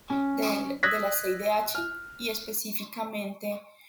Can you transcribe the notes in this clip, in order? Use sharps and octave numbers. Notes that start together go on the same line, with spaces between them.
C#4
D#6 E6 F#6 G#6 A#6 B6
F6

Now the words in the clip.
de la CIDH y específicamente